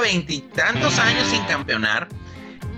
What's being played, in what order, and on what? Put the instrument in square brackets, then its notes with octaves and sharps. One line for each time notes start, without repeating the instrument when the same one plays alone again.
[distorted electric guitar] C3
F3
G3
G2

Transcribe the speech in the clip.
veintitantos años sin campeonar,